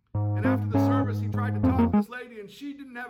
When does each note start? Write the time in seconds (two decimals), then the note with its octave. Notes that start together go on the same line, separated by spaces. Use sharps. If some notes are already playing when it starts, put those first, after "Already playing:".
0.15 G#2
0.44 G#2 C4
0.74 G#2 C#4
1.04 G#2
1.34 G#2
1.63 F2 C4
1.79 A#3
1.93 G#3